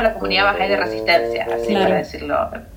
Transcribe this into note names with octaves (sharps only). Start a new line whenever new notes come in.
G2
G2
F2
G2
A2
A#2
A#2
A#2
A2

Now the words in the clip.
a la comunidad bajáis de resistencia, así para decirlo